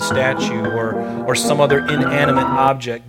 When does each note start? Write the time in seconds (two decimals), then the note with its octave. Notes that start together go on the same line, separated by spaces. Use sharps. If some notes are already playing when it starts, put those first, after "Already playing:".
Already playing: E3 G#3 A#5 B5 F6
0.11 A2 F#6
0.37 E3 G#3
0.64 A#2 G6
0.91 G3 A#3
1.17 A#2
1.44 G3 A#3
1.70 E2 G6
1.88 F#6
1.97 C3 E3
2.06 F6
2.24 E2 E6
2.36 A#5
2.42 B5
2.51 C3